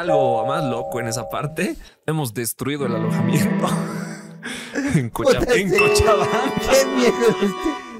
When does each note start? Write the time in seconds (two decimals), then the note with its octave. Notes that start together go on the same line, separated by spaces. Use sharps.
0.07 C#5 D#5 G5
2.79 E3 G3 A3
5.78 G3 A3 F#4 G#4 B5 D6 E7 F7